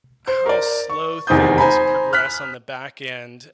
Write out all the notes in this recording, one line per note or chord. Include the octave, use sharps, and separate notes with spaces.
C5
A#4 D5
C#6
F1 E2 D#3 C5 D#6 G6
C5 G#5 A#5 B5
F6 F#6 B6